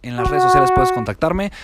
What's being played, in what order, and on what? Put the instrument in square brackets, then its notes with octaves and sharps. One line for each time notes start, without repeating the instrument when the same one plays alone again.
[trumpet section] F#4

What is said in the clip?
En las redes sociales puedes contactarme.